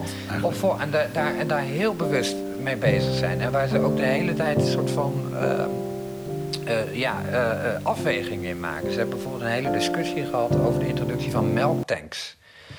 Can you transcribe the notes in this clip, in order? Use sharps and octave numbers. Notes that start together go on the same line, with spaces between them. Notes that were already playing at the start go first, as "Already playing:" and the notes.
Already playing: G2 G3 C4
A2 G3 D4
F3 A3 C4 F4 C5
G3 D4 G4 D5 F5
C2 C3 G3 C4
D3 A3 D4 G4 C5
C3 G3 F4 D5
G3 F4 C5 F5
D3 F3 D4 G4 F5
G2 D3 G3
F3 C4 F4
G3 F4 C5
F3 D4 A4 F5
D2 C3 G3 D4 F4
C3 F3 A3 D4 A4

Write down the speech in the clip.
Eigenlijk. Op voor, en, da- daar, en daar heel bewust mee bezig zijn. En waar ze ook de hele tijd een soort van ehm, eh, ja, eh, eh, afwegingen in maken. Ze hebben bijvoorbeeld een hele discussie gehad over de introductie van melktanks.